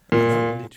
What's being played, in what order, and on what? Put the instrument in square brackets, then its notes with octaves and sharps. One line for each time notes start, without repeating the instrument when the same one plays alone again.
[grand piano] A#2